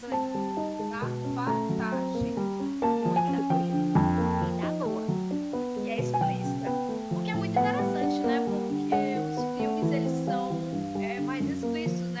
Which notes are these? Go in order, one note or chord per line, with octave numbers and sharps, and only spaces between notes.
C4 A5
G3
D#4
G#3
B2
C#4
A3 A#5
F#3
C4
A#3
G3
C#4
A#3 A5
F3
G#5
C#4
F3 G5
D3
F2
A#3
F3
D#4
A3
F#3
D4
B3
G#3
B2
G#5
F#3 G5
C#3
B3
A3
F3
A2
B3 F#5
G3
D4
A#3
G3
D3
G#3 F#5
D#3
B3
A3
E3
C4
G3 F5
E3
G2
G3
D3
F#2
A#3
F3